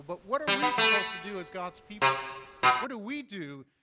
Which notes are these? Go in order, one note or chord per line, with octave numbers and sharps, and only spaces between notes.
G3
B3
A3
C3
B2